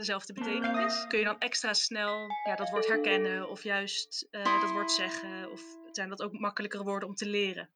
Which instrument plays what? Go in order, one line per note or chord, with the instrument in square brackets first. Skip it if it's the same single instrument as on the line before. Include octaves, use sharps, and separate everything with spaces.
[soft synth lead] A#3 [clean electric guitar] C4 A5
[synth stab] F5 G6
[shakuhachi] E5 [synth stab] D#6 A#6
[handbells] B6
G#5
D#5
F5
A4
D4
A4
[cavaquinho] E4 C6 D#6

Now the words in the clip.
dezelfde betekenis. Kun je dan extra snel ja, dat woord herkennen of juist uh, dat woord zeggen of zijn dat ook makkelijkere woorden om te leren.